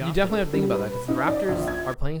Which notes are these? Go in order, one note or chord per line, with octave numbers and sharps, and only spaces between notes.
A4
G3
B4
D#4
D5
A#1
G#6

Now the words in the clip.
often. you definitely have to think about that because the Raptors are playing